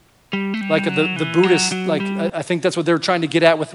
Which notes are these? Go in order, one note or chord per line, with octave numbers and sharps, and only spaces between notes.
G3
A3
G3
F#3
E3
F#3
F#3
G3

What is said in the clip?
like the, the buddhists like i think that's what they're trying to get at with,